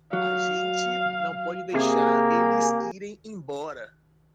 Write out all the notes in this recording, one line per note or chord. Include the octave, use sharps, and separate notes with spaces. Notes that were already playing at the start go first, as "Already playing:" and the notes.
F#3 F5
C3 A#3 G4 G#4